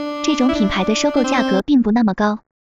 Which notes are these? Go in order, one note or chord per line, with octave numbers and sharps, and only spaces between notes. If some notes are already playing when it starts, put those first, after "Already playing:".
Already playing: D4
E4
D4
D4
C4